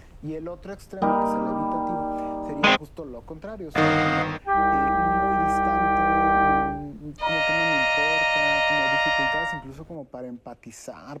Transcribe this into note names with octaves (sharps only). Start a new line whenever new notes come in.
G3 A#3 D#4
G#3 C4 C5 C6
G1 D#3 D#5 F5 F#5
C2 D#4 G4 G5
D5 D#5 F5 A#5